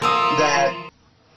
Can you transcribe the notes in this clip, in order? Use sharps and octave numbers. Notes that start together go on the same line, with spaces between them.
F3 A#4 E5 D#6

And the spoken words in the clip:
that